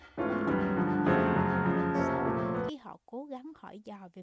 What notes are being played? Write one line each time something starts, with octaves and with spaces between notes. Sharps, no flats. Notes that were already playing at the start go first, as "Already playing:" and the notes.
G#2 E3 A3 C#4 F4
F#2 D#3 G3 B3
G2 D3 F3
F2 C#3 F#3 A3 C4
F#2 C#3 F#3
F2 C#3 F3
F2 C3 F3 A#3 C#4
A#2 F3 A3 C4
B3